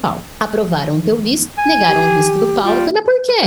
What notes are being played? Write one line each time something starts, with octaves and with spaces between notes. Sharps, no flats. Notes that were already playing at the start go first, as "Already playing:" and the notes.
G#5
G4
G3 F4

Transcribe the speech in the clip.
Paulo. Aprovaram o teu visto, negaram o visto do Paulo. Mas por A quê?